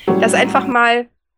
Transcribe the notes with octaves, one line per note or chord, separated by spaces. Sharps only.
A2 F#3 G3 C#4 G4 C#5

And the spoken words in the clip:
dass einfach mal